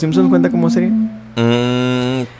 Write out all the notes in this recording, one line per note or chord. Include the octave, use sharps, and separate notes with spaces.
C4
A#3
A3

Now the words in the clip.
Simpsons cuenta como serie? Mm,